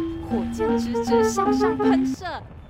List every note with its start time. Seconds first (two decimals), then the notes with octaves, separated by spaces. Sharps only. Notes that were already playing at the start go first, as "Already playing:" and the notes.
Already playing: E4
0.31 A#3
0.59 A4
0.69 A#3 A#4
0.94 A#4
1.07 A#3 A#4
1.20 A4
1.37 G4
1.46 C4 G#4
1.60 G#4
1.65 A4
1.79 G#4
1.83 C4 A4